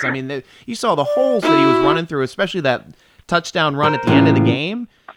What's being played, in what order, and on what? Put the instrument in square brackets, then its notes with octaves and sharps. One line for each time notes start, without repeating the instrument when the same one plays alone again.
[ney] D5
[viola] E4 [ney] F#4
[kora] A#4 C5
[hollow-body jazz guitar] A2 E3 [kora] C#3 A#3 F4